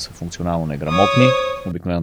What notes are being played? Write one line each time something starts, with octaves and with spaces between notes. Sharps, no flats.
C#5 D#6
C5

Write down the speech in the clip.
са функционално неграмотни. Обикновено